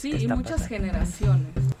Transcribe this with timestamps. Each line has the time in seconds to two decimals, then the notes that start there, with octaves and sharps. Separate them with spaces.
0.13 C3
0.36 F3
0.57 F3
0.79 G3
0.93 G3
1.01 F3
1.23 C3
1.56 C3